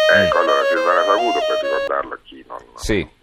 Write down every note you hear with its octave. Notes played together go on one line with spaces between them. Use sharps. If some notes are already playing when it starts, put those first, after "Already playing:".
Already playing: D#5
C5
C#5
D#5
C#5
C5
C#5
D#5
F5
D#5
C#5